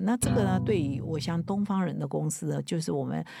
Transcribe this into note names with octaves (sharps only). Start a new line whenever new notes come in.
D2 G2 B2